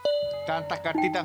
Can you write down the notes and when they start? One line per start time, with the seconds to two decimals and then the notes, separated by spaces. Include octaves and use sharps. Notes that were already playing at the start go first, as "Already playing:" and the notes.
0.05 D5
0.95 D#4 G5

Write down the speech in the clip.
Tantas cartitas